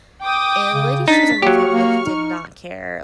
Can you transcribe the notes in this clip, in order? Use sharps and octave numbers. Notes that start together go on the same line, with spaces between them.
G5 D6 D#6
C#3
D4 D#4 A6 B6
F#3 A#3 G4 C#6 F6
A#3
D#4